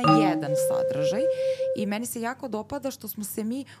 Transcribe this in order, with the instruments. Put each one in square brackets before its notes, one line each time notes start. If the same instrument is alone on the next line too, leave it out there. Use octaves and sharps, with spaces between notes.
[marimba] D#3 G5 [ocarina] D#4
[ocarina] C5